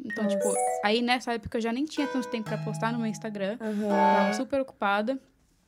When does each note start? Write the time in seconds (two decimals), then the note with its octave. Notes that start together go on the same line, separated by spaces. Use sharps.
0.10 A#6
0.24 D5
0.41 B4
0.55 F#5
0.67 E5
1.97 D#4 B4
2.46 D#3 E5 G#5
3.90 G#3 E4 A#4 C#5 E5 F#5 A5